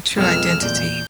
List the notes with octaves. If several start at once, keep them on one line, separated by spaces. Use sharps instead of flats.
B1 F2 G#3 B3 F4 A4 E6 F6
E2 A#2 D5 G6